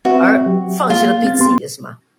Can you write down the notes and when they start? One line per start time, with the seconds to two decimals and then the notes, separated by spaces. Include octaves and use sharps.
0.05 C4 F#4 B4 E5
0.46 F#3 G4
0.90 A#3 F4 G#4
1.24 C4 A6
1.39 B3 G4 C6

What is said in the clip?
而放弃了对自己的什么